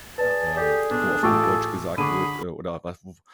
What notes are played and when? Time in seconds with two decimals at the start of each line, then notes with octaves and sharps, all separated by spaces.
0.18 G#4 B4 D5 A5
0.57 G4 A4 D5
0.90 B1 D4
1.23 A1 F4 A4 G5 A5 C#6 D6
1.98 D3 G#4 B5 C#6 D6 D#7